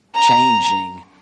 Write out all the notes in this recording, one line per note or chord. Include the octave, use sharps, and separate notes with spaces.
A#5